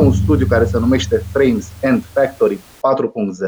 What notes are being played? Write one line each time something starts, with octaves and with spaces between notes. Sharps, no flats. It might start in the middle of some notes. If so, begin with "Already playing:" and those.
E2 G#2 G3